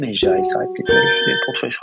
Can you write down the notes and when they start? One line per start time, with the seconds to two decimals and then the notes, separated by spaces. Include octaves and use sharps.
0.23 F#4 G4
0.89 A#4 G6 A6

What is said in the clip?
mecrayı sahipleniyoruz. E, Podfresh